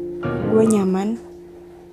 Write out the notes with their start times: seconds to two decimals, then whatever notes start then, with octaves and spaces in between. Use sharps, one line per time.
0.23 D#2 B2 C#5 D6 F6
0.40 G#2 B2 D3 D#3 F3 C4
0.67 D#6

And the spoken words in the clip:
gue nyaman